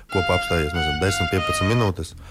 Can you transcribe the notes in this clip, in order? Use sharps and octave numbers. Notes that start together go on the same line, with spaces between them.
F5
F#5
F5
D#5